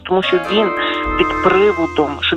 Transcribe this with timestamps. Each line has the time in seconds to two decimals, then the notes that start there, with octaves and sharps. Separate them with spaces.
0.22 C#4 D#5 F5
0.44 B3 D#4 F4 A4 C5 D5 D#6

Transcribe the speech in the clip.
Тому що він під приводом, що